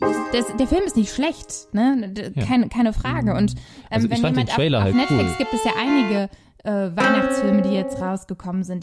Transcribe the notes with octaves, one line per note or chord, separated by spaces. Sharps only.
D#4 G4 G#4 C5
B1 B2
F#4 F5
A4
A3 F4
C4 C#4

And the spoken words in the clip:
das, der Film ist nicht schlecht, ne? D- Ja. Keine, keine Frage. Und ähm, Also wenn jemand Trailer auf, auf halt Netflix cool. gibt es ja einige äh, Weihnachtsfilme, die jetzt rausgekommen sind.